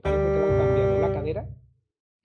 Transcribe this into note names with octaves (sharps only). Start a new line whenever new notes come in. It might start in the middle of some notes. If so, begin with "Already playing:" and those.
D2 G3
C#2 G2 B2